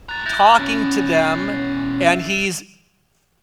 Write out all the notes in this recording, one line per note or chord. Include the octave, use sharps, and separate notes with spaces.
A2 A#5 F#6 A6
E4 G6 A6 A#6
B2 E3 C#4
C7
E5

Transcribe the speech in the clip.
talking to them and he's